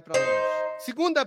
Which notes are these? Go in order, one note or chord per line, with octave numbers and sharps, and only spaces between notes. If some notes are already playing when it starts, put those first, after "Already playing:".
D#4 C5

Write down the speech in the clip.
para longe. Segunda